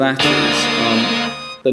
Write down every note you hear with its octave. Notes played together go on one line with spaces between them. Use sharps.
D2 D3 G#3 A#3 C5 D#6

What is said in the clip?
that is um, they're